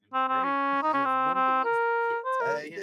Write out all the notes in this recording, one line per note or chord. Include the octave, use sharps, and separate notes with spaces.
C4
C4
C#4
D#4
C#4
C4
C4
A#4
C5
A#4